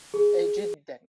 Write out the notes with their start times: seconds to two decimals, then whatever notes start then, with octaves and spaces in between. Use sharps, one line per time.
0.14 G#4